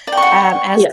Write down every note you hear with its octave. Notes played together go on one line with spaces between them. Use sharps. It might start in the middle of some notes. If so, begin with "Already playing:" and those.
D5 F#5 G5 C#6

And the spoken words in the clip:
um, as yes.